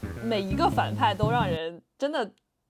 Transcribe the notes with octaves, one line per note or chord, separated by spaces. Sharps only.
E2 G2
A#2
C#2 C#4
G#2
B2 D3 D#3 F3
F2 C#3 F#3 A3